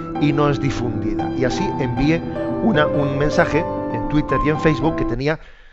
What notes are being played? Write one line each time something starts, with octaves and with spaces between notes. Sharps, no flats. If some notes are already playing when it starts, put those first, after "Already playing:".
Already playing: G2 E3 E6
E3 G5
G2
G2
E3
E3 G5
C3
G5
A5
E2
E2 G5
E3
D5
C3
G2 C5
D5
D3
C5
D3
D5
G2 A5
G2
A5
D3
G2 C6
E3 G5
E3 E5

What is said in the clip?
y no es difundida? Y así envié una, un mensaje en Twitter y en Facebook que tenía